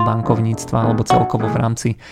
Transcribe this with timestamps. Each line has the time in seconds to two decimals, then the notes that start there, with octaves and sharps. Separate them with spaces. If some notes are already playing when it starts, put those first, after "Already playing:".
Already playing: F4
0.23 F#2 D3 F3
0.52 E1
0.81 D#2 D#3 G#3 B3
1.10 A#1 F#4
1.40 A2 E3 G#3